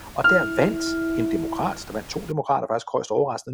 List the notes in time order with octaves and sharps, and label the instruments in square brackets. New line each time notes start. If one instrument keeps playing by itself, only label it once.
[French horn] E4 [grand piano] F6